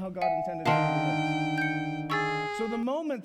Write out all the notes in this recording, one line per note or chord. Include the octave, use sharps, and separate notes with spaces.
E5 F#5 G#5
D3 D#3 F5 G5 A5 C6
G6 C#7
G#4 C#6 E6 A6